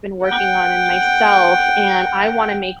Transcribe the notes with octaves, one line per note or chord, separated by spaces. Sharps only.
F#5 G5